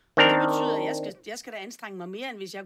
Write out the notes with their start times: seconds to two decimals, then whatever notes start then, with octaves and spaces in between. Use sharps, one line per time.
0.17 D#3 C4 D4 A#4